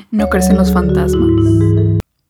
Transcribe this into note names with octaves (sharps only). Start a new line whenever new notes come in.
D2 C#5
F#3 A4
D2 A4
D2 G#4
D3
F#4
D2
F#4
G#2 E4
G#2
E4
E3
G#2 G#4
E3 A4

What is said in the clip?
No crees en los fantasmas.